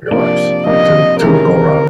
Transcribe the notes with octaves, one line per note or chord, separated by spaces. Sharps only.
C3 F3 A#3 D4 D5
C3 F3 A#3 D4 D#5
C3 D#3 G#3 C#4 E4 A#4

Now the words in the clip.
your lives to to go around